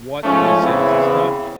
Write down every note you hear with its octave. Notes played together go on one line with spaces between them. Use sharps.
G#2 F3 A3 C#4
E2 C#3 E3 C4 E4